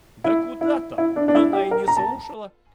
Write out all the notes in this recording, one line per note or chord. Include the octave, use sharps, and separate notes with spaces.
E4
E4
E4
D4
D4
E4
G4
A#4
A#5
A5